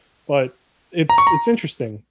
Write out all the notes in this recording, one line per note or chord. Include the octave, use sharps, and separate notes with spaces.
A#5
C#6
A#5